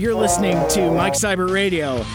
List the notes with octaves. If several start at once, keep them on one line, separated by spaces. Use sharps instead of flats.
F#3
F3
D#3
C#3
D#3
A#2
B2
C#3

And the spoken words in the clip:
You're listening to Mike Seibert Radio.